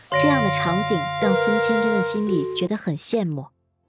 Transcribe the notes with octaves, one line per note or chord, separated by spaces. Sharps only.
F#2 D3 C#5 F5 C6 A#6 D7
A#4 B4
F#4 A4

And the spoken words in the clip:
这样的场景让孙芊芊的心里觉得很羡慕，